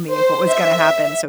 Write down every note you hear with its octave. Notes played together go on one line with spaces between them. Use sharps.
C5
E5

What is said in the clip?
me what was going to happen so